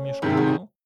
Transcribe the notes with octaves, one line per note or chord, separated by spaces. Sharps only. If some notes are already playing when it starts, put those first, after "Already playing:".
Already playing: A3 C#4
C3 D#3 G#3 E4
F#4